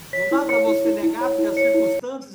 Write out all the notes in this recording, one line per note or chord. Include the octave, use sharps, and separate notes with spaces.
C#5 B6
E4
C#5 C#7
E4
E4
E4
C#5
E4
C#5 C#7
E4